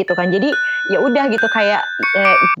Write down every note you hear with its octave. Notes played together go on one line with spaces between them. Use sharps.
A6
F#6
G6
C#6 C#7
D6 D7